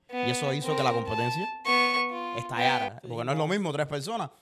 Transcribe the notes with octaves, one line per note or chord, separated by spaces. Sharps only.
B3
C4 A#4
A5
B3 C#6
F4
B3 G5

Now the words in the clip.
Y eso hizo que la competencia estallara, porque no es lo mismo tres personas.